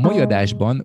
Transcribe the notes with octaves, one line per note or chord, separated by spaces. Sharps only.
G#3